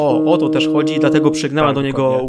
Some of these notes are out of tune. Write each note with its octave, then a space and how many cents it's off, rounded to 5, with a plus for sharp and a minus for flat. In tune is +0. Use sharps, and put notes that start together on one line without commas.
D#3 +0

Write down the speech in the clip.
O, o to też chodzi, dlatego przygnęła tak, do niego dokładnie.